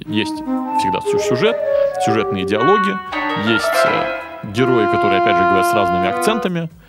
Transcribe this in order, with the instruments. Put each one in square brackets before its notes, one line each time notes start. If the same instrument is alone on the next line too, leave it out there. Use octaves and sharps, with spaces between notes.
[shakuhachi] D#4
C4
A5
G#4
D#5
D5
C#5
F#5
G4
[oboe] F#4
[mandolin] D4 D#4 C#5 B5
A#4
F5 F6
D5 E5
F4 C5 E5
E4 G#5 B5
[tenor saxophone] F4
B3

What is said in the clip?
Есть всегда сюжет, сюжетные диалоги, есть э, герои, которые, опять же, говорят с разными акцентами.